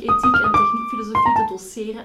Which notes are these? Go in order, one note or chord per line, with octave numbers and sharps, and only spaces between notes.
D#6
D#6
F6
D#6
D6
C6
A#5
A5